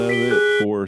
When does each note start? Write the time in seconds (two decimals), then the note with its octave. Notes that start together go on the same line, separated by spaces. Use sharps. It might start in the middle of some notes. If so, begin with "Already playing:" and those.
Already playing: G4
0.09 B6 D7 G7
0.31 G#4 F#6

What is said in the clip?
of it for